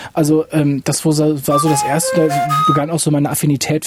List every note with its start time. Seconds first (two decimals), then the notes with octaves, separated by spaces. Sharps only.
1.51 D6
1.65 G#5
2.02 C5
2.29 F5
2.50 D#6